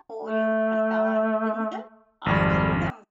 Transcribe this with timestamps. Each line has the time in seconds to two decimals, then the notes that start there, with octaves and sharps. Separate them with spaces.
0.25 A3
2.26 G#1 F2 G3